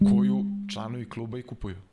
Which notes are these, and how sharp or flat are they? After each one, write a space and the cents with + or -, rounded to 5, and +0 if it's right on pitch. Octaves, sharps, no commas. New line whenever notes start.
G3 +45